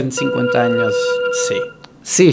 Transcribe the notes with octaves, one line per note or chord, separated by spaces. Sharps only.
B4 F6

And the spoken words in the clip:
en 50 años sí. Sí,